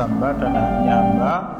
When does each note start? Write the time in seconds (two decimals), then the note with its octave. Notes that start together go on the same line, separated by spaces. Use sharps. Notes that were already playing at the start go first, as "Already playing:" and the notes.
Already playing: A1 D4
0.12 A1
0.33 A1
0.46 G5
0.54 G3 F5
0.77 G3
0.87 G5
0.98 A1